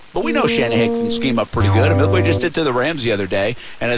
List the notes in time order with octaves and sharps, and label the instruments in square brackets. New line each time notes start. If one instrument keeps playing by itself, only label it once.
[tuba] A#3
[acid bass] G2
[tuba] B2